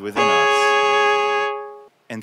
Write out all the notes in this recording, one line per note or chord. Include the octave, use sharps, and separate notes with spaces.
G#4 C#5